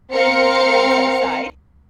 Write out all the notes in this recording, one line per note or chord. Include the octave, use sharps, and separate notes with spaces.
C4 A#4 F5 C#7